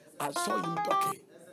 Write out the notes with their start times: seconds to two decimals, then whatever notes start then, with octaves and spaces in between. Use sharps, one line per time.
0.36 F4
0.50 F#4
0.63 G4
0.77 G#4
0.91 G4